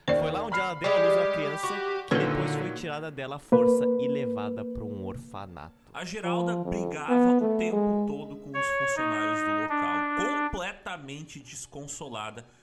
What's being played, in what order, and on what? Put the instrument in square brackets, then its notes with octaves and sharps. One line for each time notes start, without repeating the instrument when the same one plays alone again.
[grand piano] D#2 D#3 [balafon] C5 D5
[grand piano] B5 F6 C7
[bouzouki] G3 G#3 [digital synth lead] G4 [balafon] D5
[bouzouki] F#4
[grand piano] A#2 D#3 [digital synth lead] D3 [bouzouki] F#3 [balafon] A4 B4
[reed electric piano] A#3 B4
[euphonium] F3
F2
B3
A3
G#3
[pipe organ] C#5
D#4
D4